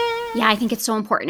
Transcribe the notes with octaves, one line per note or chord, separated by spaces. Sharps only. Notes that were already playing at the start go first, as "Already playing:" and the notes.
Already playing: A#4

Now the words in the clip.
Yeah, I think it's so important.